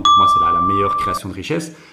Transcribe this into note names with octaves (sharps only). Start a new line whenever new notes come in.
D6